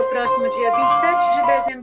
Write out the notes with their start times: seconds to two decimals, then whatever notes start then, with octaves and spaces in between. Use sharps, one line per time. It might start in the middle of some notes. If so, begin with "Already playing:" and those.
Already playing: C5 C6
0.25 C6
0.64 F5
0.73 D6
0.82 C6
0.90 D6
1.43 B5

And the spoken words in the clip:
o próximo dia 27 de dezembro